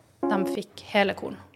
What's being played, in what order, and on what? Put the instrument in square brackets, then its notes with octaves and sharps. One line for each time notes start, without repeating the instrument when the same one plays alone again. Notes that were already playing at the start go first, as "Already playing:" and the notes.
[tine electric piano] C#4 F4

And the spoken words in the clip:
de fikk hele korn,